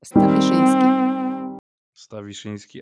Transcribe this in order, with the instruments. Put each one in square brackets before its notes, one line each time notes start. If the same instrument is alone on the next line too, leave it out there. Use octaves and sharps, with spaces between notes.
[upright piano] D#3 G3 [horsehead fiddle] C4